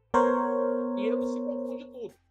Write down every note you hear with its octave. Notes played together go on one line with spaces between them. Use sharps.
B3 A#4 C5 C#5